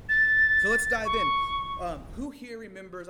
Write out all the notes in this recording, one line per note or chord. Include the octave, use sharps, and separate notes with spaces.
A6
C#6